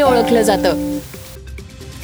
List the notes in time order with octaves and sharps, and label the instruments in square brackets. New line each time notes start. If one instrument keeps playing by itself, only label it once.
[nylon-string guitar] F3 D4 C5 F#5 G5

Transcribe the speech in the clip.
ओळखलं जातं.